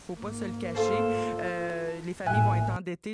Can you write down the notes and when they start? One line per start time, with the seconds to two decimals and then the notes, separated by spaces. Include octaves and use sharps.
0.17 G#2 A#3
0.75 F4 A4 C5
2.26 A1 A#2 E5 G#5 F#6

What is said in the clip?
faut pas se le cacher. Euh, les familles vont être endettées,